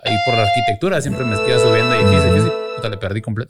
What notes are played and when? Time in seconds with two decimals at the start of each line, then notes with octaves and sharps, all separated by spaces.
0.07 F5
1.11 A3 B4 E6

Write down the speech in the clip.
Y por la arquitectura siempre me iba subiendo edificio, Ujú. edificio y puta, le perdí completo.